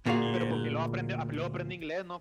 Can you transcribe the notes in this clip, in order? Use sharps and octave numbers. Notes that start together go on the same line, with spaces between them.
D2 A#2 A#3 F#4 G#4 F5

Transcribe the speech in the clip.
Pero porque luego aprende, luego aprende inglés, ¿no?